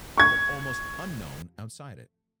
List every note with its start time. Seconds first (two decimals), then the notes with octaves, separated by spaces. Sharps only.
0.18 C#6 G#6